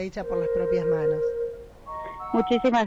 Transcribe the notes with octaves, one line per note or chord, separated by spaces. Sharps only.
A#4 C5
D#5 A#5 C#6
F#5 A#5 E6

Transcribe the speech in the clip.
hecha por las propias manos. Muchísimas